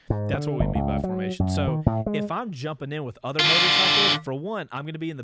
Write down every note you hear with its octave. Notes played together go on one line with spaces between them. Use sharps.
G#2
D3
G1
C#2
F#3
F#2
D#3
A2
G#3
D3 F4